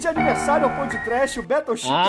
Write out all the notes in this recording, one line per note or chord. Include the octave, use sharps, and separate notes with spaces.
D#2 F#5 C#7
A#6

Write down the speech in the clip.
de aniversário ao podcast o Battleship Ah.